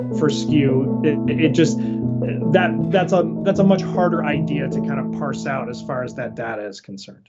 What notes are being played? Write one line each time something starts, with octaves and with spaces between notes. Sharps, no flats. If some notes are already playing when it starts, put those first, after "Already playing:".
Already playing: B2 B4
A3
E4
B2
B4
A3
E4
B2
B4
A3
E4
B2
B4
A3
E4
E3
F#4
A3
D#4
E3
F#4
A3
D#4
E3
F#4
A3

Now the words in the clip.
for skew it, it just that that's a that's a much harder idea to kind of parse out as far as that data is concerned.